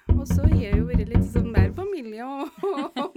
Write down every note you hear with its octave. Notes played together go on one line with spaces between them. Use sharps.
E2
F2
F2
F#2
E2
F2
F#2
F#2
F#2